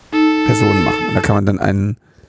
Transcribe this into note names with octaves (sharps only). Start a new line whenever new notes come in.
D#4 A4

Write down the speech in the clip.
Personen machen. Und da kann man dann einen